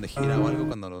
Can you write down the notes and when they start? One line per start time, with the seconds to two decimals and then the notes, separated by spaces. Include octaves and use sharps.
0.16 C#3
0.36 D#3